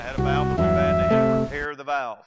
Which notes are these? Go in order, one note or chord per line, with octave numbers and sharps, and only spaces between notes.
C2 F#4
E2 G2 F#3 E5
C3 A3